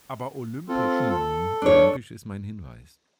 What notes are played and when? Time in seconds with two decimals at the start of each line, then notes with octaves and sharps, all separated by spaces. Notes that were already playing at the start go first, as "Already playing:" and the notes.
0.68 C4 F4 A4
1.10 A4
1.62 D4 C#5